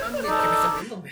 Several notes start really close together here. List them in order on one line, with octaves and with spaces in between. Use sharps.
D5 D#4 A4